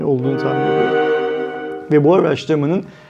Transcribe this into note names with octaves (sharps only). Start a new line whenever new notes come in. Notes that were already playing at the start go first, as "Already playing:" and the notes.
D#3 C4 G4 F#5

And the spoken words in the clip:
olduğunu tahmin ediyorum. Ve bu araştırmanın